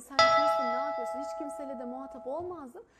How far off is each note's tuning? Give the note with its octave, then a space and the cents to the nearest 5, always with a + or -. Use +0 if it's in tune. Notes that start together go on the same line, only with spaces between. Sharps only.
E5 +0 G#5 +20